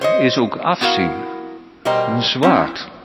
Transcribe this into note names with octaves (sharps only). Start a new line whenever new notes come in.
C5 C#5 D#5
B3 E4 F#4 A#4 F5
B2 G3 A#4 C5 D#5 G5
C4 C#4 E4